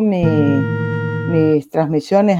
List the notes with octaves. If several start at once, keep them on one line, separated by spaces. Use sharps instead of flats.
A2 D#3 E3 A#3 A#4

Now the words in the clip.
mis transmisiones